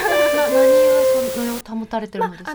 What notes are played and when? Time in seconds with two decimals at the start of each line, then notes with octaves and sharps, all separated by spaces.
0.09 D5
0.50 C5